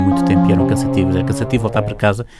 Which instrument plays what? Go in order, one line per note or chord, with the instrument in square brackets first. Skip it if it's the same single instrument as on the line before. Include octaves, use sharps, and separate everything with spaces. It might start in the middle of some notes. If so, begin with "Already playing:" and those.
Already playing: [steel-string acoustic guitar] C#4
[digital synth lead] F3
F3
C3
C#3
C3
A#2
G#2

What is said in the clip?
muito tempo e eram cansativas. Era cansativo voltar para casa.